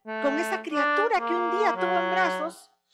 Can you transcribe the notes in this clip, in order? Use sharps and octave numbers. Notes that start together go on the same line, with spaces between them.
A3
D4
A#3
F#3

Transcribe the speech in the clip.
con esa criatura que un día tuvo en brazos?